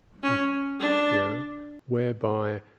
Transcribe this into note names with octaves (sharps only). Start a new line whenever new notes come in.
C#4
D4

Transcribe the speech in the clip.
you know, whereby